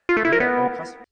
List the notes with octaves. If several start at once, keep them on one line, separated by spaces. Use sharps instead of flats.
F4
A3
E4
A#4
B3